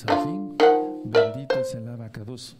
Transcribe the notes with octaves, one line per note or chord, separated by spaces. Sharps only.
D3 D#4 F4
D#3 F3 F#5
A#4 D5 E5
C5